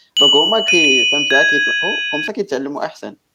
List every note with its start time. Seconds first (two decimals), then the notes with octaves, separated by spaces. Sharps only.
0.17 F#7
0.68 D#7
1.30 G#6